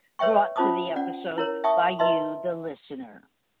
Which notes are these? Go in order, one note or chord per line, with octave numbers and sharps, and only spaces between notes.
B4 C#5 E5 G5 C#6
C#4 F4 C5 A5 D6 D#6
C#4 D5 F#5
E4 A#4 C#5
E5 G5 A5 C#6 D#6
E4 B4 D#5 E5 A5 C6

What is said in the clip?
brought to the episode by you, the listener.